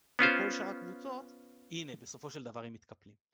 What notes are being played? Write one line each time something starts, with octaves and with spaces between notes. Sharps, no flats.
B3 C#4 F4 C5